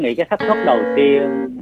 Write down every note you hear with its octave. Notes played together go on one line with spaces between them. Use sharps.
A#3 C#4 A4
B4
G4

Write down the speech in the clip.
nghĩ cái thách thức đầu tiên